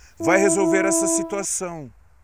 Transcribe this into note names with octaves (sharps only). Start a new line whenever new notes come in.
E4
E4